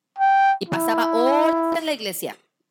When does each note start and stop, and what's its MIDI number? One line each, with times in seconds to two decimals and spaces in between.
0.18 0.53 79
0.69 1.80 64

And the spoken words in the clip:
Y pasaba horas en la iglesia.